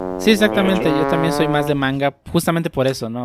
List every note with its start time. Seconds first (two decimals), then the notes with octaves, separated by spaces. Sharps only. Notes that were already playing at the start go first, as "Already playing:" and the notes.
Already playing: F#2
0.37 A2
0.82 C#3
1.28 D3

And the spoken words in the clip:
Sí, exactamente. Yo también soy más de manga, justamente por eso, ¿no?